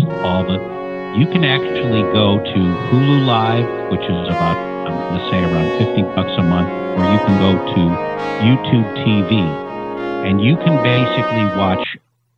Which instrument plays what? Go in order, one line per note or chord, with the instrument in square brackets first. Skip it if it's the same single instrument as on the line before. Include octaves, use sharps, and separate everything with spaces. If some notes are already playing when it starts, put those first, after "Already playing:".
Already playing: [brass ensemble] A#2 F#3 C#4
A#4
G#4
C#3 F#3 C#4 F#4
F2 D#3 A#3 C#4
F2 C#3 F3 A#3 F#4
A#2 F3 G#3 C#4
C#3 F#3 A#3 F4
C#4
D#4
B2 A#3 C#4 F#4
G#2 F#3 C#4 F#4
F#4
F4
C#3 F3 B3 D#4
C#4
D#4
G#2 D#3 A#3 D#4
C#4
D#4
F#2 C#3 F#3 C#4
D#4
C#4
A#2 G#3 C#4 D#4
F4
F#4
F#2 F3 B3 D#4
B2 A#3 C#4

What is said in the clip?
all the you can actually go to Hulu Live, which is about I'm going to say around 50 bucks a month, or you can go to YouTube TV, and you can basically watch